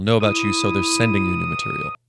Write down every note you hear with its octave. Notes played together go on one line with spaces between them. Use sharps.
E4 D#6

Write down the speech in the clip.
know about you, so they're sending you new material?